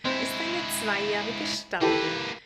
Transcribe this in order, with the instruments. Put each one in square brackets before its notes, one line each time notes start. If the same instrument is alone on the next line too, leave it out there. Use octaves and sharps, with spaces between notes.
[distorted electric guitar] G#3 E4 [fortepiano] C4
[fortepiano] E3 G4 A4 [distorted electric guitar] A#3 B4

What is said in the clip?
ist eine zweijährige Staude,